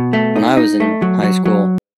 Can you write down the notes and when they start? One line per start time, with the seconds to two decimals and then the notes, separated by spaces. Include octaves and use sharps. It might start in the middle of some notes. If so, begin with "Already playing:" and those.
Already playing: B2
0.13 A3
0.36 D#4
0.57 D#4
0.80 A3
1.02 F#3
1.23 F#3
1.45 F#3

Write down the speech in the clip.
when I was in high school,